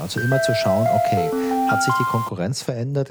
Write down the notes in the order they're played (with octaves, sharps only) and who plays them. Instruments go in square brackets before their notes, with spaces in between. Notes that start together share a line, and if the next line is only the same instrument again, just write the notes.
[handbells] G6
E5
E5
F5
A4
C4
G5
F6
C6